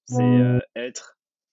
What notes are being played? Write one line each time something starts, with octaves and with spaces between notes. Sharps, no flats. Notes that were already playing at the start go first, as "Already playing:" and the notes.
B2 B3